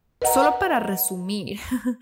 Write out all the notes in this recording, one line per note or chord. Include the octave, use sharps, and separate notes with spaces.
B4 D#5 F#5 A#5